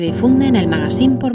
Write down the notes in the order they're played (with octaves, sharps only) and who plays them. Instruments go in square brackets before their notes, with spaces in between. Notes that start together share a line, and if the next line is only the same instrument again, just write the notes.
[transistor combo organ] F#2 A#2 G3